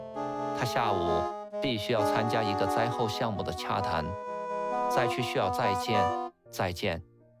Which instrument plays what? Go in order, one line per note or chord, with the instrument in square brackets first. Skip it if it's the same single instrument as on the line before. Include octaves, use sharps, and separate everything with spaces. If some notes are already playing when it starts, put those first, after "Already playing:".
Already playing: [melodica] A3
D4 G#4
A3
A3
F4
G#3
G#3
G#3
G#3
D4 G#4
F#4
D4
F#4
B3
G#3
F#4
B3
G#3 B4
G#3
G#3
G#3
B3
F4
B3
B3
B3 B4
B3
D5
F4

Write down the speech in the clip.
他下午必须要参加一个灾后项目的洽谈。灾区需要再建，再建，